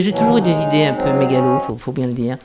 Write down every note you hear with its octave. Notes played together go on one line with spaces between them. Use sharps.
D#2 B2 E3 F#3
G#3 D#4
F#3 C4 D#4
C#4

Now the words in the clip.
J'ai toujours eu des idées un peu mégalo, faut, faut bien le dire.